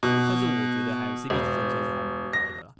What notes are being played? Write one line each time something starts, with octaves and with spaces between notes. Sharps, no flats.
B2
E1
A#6